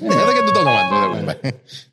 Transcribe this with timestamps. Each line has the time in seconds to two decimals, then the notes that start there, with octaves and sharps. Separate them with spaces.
0.10 C#5
0.66 G#5
0.91 C5